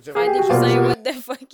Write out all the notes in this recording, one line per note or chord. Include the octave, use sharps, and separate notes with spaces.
G#4
G4
F#4
B2 G3 A#3 F4